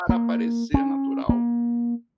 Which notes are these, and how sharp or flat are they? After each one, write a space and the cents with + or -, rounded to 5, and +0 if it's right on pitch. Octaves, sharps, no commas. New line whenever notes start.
A#3 +0
C#4 -25
A#3 +30